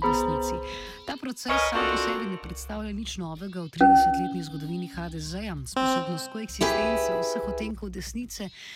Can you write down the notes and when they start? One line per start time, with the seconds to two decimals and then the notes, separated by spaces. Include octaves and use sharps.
0.02 B3 G#4 C5 A#5 B5
1.48 C#4 A#4 B4 C#5 D#5
1.74 C4 D4 F4 F#4 A4 A#4
3.81 C#4
5.76 C4
6.61 E4 G4 G#4 B4